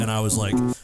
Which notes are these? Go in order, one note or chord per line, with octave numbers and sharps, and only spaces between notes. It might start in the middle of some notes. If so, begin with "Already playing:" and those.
Already playing: A2
A2
B2